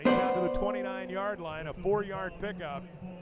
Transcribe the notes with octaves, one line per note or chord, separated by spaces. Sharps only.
B3 C5 D5 F#5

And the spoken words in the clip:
He's out to the 29 yard line. A four yard pickup.